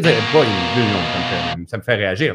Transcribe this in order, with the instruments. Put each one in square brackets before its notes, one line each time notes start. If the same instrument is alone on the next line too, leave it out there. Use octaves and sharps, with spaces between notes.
[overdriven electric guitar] B2 A#3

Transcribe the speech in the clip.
non, ça me, fait, ça me fait réagir.